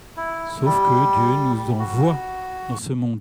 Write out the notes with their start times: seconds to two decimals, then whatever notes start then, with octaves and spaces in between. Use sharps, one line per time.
0.17 E4
0.65 G3
1.79 F#4